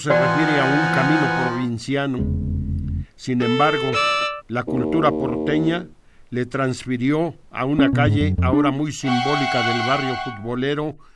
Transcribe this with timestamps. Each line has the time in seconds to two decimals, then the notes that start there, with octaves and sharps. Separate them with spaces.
0.10 E3 F3 C4 D#4 F#4 D5 F#5 G#5
2.19 F1 E2 C#3 G#3
3.40 A4
3.93 D5 E6
4.68 D#2
7.79 C#4
7.93 B2
8.07 G#2
8.20 F#2
8.38 F2
8.53 D4
9.04 E5 F#5 G5 C#6 F#6 C7